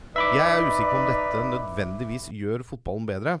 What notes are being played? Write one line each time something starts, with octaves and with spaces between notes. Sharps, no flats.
D#4 B4 D5 E5 B5 D6